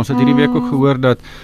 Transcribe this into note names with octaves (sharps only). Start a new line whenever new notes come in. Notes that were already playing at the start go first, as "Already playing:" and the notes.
B3